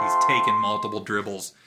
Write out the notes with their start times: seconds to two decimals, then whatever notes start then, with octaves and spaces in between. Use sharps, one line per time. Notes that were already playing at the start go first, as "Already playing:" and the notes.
Already playing: A3 C4 F4 C6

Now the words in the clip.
He's taken multiple dribbles.